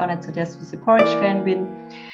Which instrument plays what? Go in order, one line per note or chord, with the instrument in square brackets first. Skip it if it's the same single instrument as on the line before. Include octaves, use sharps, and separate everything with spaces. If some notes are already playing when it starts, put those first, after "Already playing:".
Already playing: [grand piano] C#3 F3 A#3 C#4
[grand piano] E3 A#3 E4 [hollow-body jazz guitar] D5